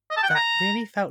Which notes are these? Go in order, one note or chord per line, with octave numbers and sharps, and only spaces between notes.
D#5
A5
G5
F#5
A#5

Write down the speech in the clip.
that really felt